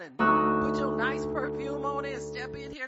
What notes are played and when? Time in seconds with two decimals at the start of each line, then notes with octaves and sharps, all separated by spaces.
0.19 D2 D#4 C#6 E6 F#6